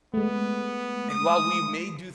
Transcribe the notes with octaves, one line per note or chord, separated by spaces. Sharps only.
G#3 A3 B3
D#6